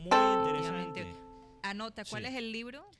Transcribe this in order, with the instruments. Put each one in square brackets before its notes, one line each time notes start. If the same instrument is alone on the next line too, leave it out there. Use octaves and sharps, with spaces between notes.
[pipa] C4 A4